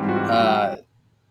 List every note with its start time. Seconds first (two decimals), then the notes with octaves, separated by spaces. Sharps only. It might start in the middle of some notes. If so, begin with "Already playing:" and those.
Already playing: G#2 E3 G3 C4 G4
0.09 F#4
0.24 G4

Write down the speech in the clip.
Uh,